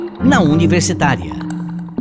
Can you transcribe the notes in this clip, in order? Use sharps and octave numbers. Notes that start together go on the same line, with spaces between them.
A#1 F2 A#2 F3
G2 G3